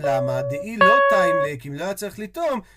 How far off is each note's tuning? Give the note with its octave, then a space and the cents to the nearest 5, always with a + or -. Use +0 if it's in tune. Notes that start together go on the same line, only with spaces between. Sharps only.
C#5 +35
C#5 +10